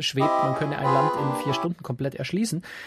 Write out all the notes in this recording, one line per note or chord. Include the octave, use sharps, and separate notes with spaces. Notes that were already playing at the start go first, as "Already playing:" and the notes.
C4 E4 G4 D#5
C#4 E4 G#4
C4 F4 G#4 B4
A#3 D4 G4
C#4 E4 G4